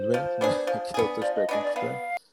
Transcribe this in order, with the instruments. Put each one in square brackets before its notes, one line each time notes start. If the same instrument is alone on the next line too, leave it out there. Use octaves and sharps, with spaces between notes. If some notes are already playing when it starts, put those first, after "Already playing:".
Already playing: [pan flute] C5
[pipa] F3
B3 D4 G#4
F3
B3 D4 G#4
[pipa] F3 [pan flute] D5
[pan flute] D#5
[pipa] B3 D4 G#4 [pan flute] D#5
[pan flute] D5
[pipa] B3 [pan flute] F5